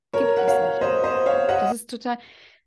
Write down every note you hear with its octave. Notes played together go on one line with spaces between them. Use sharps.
A#4 C#5
F#5
C#5 F5
C5 D#5
C5 D#5
C#5 F5
D#5 F#5